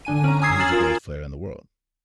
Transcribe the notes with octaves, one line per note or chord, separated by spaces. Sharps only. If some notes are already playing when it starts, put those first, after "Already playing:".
D3 D4 G#5 D#7
C#4 A#5
G#5 A#5 D#6 E6 G#6 C7
F6 G#6 A6 C7 E7 F#7
F4 A#4
A#5